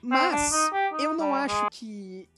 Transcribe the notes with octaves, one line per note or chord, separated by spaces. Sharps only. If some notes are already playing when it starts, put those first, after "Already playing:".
C4
D4
D#4
G4
D#4
G3
G#3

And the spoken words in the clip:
Mas eu não acho que.